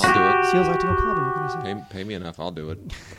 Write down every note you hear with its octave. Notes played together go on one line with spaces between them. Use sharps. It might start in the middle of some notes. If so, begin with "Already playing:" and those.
F#4 G4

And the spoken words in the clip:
I'll do it. Seals like to go clubbing. What can I say? pay pay me enough, I'll do it.